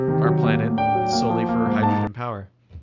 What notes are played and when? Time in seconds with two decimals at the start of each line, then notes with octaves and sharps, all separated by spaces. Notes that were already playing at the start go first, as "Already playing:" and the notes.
Already playing: C3
0.08 D#3
0.25 F#3
0.43 A#3
0.60 A2
0.78 D4 G5
0.95 F#3
1.13 A#3
1.30 F3
1.49 A#3
1.66 G#2
1.83 D#4 A5